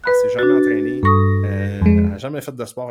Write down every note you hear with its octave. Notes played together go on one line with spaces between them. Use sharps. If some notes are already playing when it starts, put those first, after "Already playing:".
B4 B5 F#6
D4 F#4 A6
G2 A4 C#6 D#6 A#6
F2 G#3